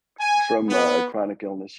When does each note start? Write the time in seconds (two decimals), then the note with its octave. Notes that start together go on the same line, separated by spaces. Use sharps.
0.20 G#5
0.69 B3